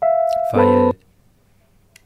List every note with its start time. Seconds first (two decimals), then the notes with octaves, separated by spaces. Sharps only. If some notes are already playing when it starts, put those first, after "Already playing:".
0.02 E5 F5
0.55 B3 A4 B4 C5 A5 B5